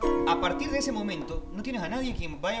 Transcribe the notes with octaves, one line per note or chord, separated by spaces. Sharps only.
C#4 D#4 F4 A#4 B5 C#6